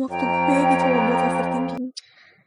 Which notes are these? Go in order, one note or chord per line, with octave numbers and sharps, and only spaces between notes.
F2 C#5 G5 A#5